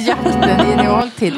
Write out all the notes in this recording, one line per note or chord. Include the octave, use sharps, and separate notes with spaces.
D#2 C#3 G#3 B3 F#4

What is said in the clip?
jakten i realtid